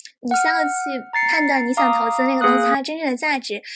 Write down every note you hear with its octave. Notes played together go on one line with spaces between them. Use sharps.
F#5 F6
A#5 A6 C7 C#7
F5 A#5 D6 D#6
A#3 G#4 F5 D#6 F#6